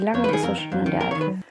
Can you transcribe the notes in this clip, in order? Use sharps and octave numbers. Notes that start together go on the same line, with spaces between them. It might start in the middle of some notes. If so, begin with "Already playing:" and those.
F2 C#5
B4
D#3 G#4
F2 A#4
D#3
F2
D#3
F2 A#4
C#5
D#3
B4